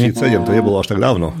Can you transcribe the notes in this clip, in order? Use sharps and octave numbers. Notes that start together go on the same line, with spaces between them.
A#2
A#2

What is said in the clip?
2007, to nebolo až tak dávno.